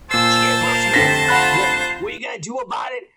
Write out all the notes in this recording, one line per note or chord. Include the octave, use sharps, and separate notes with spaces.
A#2 C5 A5 E6 C7
A#4 F5
F1 D3 C4 A#6 B6
F4 F#5 B5 F#6